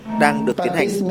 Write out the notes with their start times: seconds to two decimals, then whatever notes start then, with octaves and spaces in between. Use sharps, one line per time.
0.05 A3
0.09 D#3
0.12 A#3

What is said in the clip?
đang được tiến hành